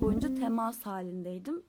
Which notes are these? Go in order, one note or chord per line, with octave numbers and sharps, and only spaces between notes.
C#4
G3
B3
D4
C4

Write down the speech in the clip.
boyunca temas halindeydim.